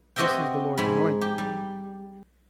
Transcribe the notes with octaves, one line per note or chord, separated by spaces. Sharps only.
C4 F#4 G4 D#5 E5 G5
G#2 G#3 B5
G4
G3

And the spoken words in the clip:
this is the Lord's anointed.